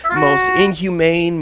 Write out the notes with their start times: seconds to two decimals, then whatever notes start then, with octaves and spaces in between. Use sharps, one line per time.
0.04 E5
0.10 F4
0.15 F#4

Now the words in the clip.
most inhumane,